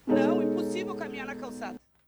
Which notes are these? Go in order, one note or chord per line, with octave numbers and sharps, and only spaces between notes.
B2 G#3 D#4 A4 C#5